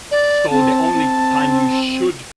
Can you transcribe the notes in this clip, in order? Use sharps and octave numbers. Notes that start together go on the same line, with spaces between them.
D5
C4 A5
C4